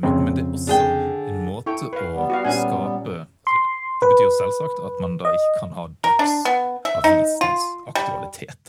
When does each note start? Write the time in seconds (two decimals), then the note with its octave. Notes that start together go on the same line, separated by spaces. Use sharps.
0.03 F2 C#3 C4
0.67 D3 G#4 G5
1.66 E4 A4 G5 C#6
1.93 B4 F5
2.14 G3 B3
2.30 F#4 G4 F5
2.45 A#2 C#4 G4 F5 F#5 G#5
3.47 C6
4.02 B4
5.25 D#5
6.04 A#4
6.19 D4
6.45 B3
6.85 E5
7.04 D#4
7.41 F4
7.95 G3